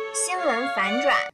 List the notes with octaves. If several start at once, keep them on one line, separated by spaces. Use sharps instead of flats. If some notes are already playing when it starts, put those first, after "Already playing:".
Already playing: A4 C#5
C#5 F5
D5 F#5